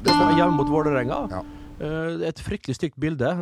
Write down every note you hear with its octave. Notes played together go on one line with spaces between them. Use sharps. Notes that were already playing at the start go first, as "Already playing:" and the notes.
D4 C6